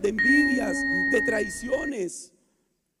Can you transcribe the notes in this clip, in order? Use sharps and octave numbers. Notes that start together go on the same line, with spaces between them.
C#4 A#6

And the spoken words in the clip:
de envidias, de traiciones.